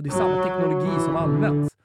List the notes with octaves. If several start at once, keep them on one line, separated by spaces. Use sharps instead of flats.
F#3
E3
D3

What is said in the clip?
Det är samma teknologi som används.